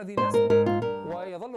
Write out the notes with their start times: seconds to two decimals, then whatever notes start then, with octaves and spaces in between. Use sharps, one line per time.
0.17 G#2 C5
0.34 A#4
0.50 G#2 A#4
0.66 F4
0.82 G2 A#4